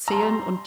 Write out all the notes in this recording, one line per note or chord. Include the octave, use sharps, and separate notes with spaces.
A#5
G3 C6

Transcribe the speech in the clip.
zählen und